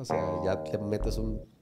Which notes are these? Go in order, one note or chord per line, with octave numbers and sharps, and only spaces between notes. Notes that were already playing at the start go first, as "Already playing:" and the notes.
D#2
F1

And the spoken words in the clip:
O sea, ya te metes un